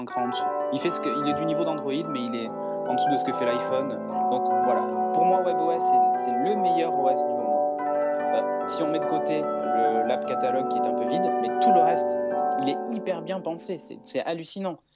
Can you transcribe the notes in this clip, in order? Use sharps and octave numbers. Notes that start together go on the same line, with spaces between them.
F#4
G4
A4
B4
D3 C5
D5
A3 C4 E5
E5
D3 D5
A3 C4
C3 E5
E3 G3
C3 F#5
G5
E3 G3 E5
C5
A2
F#3 B3
A2 B4
C5
B4
F#3 B3
B2 A4
F#3 B3
B2 G4
F#3 B3
D3
G3 B3
D3 B4
A4
G4
A4
G3 B3 D5
F#2 E5
D3 A3 D5
F#2 E5
E5 F#5
D3 A3 G5
G5
B2 E5
G3 B3
B2 D5
D5
G3 B3 F#5
G5
G2 A5
F#3 A3 C4 G5